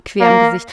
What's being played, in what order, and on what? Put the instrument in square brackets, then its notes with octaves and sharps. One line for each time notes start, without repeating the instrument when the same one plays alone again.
[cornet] A#3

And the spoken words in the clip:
quer im Gesicht